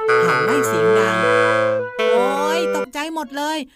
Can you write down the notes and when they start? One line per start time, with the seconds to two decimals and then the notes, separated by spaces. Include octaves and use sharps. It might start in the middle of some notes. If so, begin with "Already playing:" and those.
Already playing: A4
0.08 B2
0.27 B2
0.47 B2
0.66 A2
1.23 B4
1.51 C5
1.79 B4
1.99 A3
2.17 G3
2.36 G3